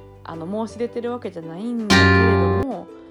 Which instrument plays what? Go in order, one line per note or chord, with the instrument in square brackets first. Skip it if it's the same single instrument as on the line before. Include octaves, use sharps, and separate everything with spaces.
[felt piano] F#2 [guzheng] F4 G4 A#5